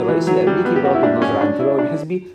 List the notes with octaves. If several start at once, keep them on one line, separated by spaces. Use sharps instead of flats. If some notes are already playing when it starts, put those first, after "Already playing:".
Already playing: F#3
E3
F#3
G3
B3
G4
F#4
E4
D4
C#4
D4
E4
D4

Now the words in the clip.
الرئيس الأمريكي بغض النظر عن انتمائه الحزبي